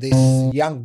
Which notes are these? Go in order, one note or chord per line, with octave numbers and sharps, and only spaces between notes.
C3